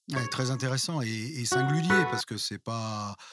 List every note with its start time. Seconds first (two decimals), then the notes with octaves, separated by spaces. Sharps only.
0.16 C#5
1.52 F#4
1.90 F#4 A4 B4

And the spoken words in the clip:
très intéressant et, singulier parce que c'est pas